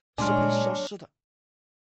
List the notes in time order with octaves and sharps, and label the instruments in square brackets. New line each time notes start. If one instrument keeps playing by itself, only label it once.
[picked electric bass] A#2 G#3 [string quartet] F#3 C#4 [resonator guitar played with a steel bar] D4 [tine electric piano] G#5 C6 F6